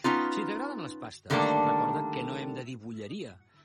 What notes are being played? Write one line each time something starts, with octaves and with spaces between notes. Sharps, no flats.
B3 C#4 D#4 F4
D3 D#3 G3 A3 A#3 D4